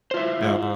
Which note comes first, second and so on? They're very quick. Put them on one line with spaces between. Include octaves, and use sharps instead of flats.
C5 F4 E5 E4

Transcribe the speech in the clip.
Ja.